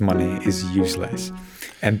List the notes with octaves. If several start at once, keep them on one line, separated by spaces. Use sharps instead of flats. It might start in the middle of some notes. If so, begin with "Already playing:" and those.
F#3 C4 D#4 F#4
F#3
A#3 C#4
F#3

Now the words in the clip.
money is useless. And